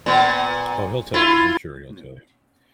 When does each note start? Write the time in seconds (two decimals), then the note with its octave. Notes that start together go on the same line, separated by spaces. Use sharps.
0.06 A#2 B3
1.14 E4 F4